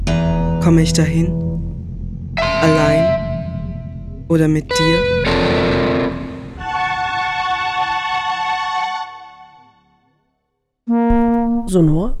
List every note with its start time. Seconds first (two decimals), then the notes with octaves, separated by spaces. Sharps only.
0.07 E2 B4 A#5
2.38 E5 C6
4.71 B4
5.26 C4 F4 A4 A#4 C#5 D5
6.56 F#5 A5 C#6
10.88 A#3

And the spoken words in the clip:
Komme ich dahin? Allein? Oder mit dir? Sonor